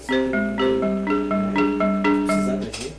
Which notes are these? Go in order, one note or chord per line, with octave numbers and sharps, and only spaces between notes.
C4 G4 C5
G#3
C4 G4 C5
G3
D4 G#4
G3
D4 G#4
G3
D4 G#4
G3